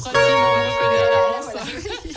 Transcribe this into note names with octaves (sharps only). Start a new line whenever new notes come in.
A#4 C#5